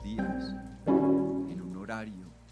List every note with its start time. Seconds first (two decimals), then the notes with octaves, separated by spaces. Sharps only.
0.18 G3 C4 G6
0.86 D#3 G3 C#4 E4 F#4